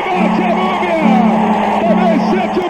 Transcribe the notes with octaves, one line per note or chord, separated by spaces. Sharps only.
F#3 A3
G#2
F#3 A3
G#2
F#3 A3
G#2